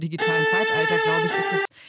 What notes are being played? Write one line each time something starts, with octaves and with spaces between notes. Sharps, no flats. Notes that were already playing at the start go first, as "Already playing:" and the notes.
A4
G4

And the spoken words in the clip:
digitalen Zeitalter, glaube ich, ist das